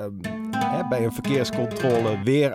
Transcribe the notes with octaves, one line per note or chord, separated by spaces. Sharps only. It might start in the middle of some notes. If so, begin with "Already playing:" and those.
A3
C4
B3
G#3
A3
A3
G#3
F3
E3
C3
D3
C3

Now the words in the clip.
um, bij een verkeerscontrole weer